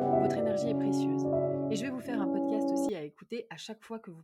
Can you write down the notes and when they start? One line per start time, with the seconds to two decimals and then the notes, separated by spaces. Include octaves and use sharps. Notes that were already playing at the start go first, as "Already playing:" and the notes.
Already playing: C#3 G3 B3 E4 G4 E5 F#5 G5
0.13 E5
0.37 D5
0.60 C#3 F#3 C#4
1.25 D5
1.33 E5
2.05 E3 G3 C#4